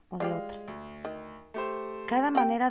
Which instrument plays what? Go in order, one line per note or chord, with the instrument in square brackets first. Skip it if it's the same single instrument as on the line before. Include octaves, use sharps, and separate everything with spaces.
[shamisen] G3 F4 G4 [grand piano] G#3 F5
[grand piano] D2
[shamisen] D#3
[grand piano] A3 G4 C5
[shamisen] C4 G4 G5